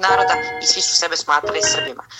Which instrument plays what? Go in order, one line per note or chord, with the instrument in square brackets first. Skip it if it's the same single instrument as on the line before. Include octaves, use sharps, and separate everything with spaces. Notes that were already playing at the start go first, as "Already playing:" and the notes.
[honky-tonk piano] A#4 F#5 G#6
C7
G#4 D#5
G6 A#6 F7